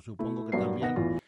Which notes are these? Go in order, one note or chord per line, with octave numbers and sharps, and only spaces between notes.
A3 E4
G2 F#3 A#3 B4 C7
D#3 B3 F#5 A#6
A1 E2 E3 F4